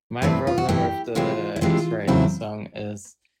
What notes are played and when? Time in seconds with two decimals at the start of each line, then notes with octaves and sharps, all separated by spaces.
0.22 G2 E3 A3 C4 B4
0.47 F4
0.58 F#4
0.69 G2 E3 A3 C4 G4
1.15 C3 E3 G#3 C4 F4
1.56 E4
1.61 C3 E3 G#3 C4 F4
2.08 E2 C#3 F#3 A3 C4 E4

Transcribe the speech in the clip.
My problem with the Israeli song is